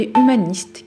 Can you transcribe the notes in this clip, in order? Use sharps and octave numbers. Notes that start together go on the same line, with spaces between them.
A5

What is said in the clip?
et humaniste